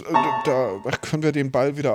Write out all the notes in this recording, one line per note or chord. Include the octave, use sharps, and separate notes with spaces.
A5 A#5 C#6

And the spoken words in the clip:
äh, da können wir den Ball wieder